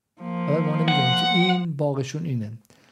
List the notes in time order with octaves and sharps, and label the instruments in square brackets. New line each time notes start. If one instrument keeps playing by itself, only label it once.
[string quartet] F3 [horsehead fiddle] A#3
[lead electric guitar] F#5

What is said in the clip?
و ما نمیگن که این باغشون اینه.